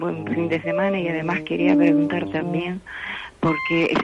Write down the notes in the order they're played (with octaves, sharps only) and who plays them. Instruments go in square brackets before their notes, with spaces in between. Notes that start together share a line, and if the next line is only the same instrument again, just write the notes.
[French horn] G#2
D5
D#3
D4
G2
F3
[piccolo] C6